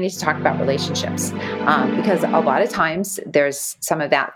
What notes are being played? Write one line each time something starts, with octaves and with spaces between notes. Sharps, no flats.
G2 D3 F3 B3
G3 G#3 A#3 D4 A4 B4